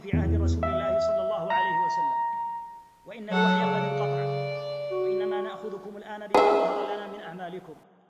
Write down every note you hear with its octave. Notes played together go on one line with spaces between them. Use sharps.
E2
E5
A#5
F#3 A4 F#5
C#3 D5
F#4
G#4 E5